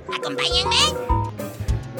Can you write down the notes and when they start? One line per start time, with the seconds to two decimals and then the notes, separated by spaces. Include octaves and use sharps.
0.09 F#4
0.22 B4
0.37 B4
0.51 B4
0.66 F#4 A#5 C#6
0.80 B4
0.95 B4
1.09 E4 B5 D#6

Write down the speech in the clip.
Acompáñenme.